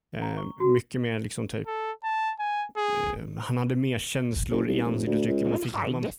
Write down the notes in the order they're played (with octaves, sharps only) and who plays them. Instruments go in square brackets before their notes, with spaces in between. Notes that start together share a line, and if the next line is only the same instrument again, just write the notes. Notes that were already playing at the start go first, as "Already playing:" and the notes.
[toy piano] A#5
C#6
F#4
[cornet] A4
A5
G#5
G#4
[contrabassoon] F#1
C2
F1
D2
C#2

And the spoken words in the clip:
Eh, mycket mer liksom typ, eh, han hade mer känslor i ansiktsuttrycket. Ja, Man fick, man.